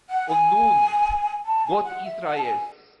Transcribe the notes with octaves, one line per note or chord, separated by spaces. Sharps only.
F#5
G#5
A5
G#5
F#5
E5
F#5
A5
G#5